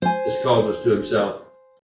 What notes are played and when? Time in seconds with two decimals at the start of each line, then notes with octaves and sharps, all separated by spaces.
0.02 C5 G#5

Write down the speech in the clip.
has called us to himself,